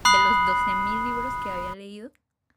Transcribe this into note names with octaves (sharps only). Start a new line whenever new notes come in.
B5 D#6 F#6 C7 F#7